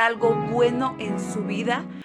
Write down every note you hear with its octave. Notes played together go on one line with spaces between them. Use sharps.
D#2 C#3 G#3 G#4
E4
F#2 E3 G#3 B3
C#4